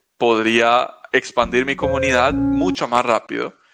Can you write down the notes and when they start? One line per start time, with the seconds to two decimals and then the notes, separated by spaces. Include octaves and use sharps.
1.41 F#3 C4
1.81 E2 B2 C5
2.30 A#1 D3 C#4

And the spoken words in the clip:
podría expandir mi comunidad mucho más rápido